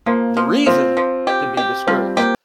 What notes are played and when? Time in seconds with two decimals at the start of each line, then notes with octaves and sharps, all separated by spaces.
0.06 F3 A#3
0.37 F3
0.66 F3 C4 F4
0.97 F3
1.27 G4
1.57 G4
1.87 F3 G3 C4
2.17 A#3 G4